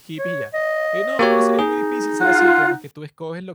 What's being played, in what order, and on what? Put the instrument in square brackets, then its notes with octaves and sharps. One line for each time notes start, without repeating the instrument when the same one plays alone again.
[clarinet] C#5
D#5
[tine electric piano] A#3 G4 C#5 [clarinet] F#4
[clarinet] D#4 [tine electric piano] G#4
[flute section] F4 [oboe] F#5